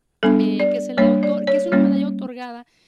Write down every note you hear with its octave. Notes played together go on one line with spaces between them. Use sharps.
G3 B3 D4 A4
D5
G3 A#3 D4 C#5
D5
C#5
G3 A#3 C#4 C#5